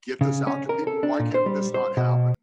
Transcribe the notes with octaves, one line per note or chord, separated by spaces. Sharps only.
C#3
C#4
A#4
A4
D4
A#2
C5
G3
C5
B2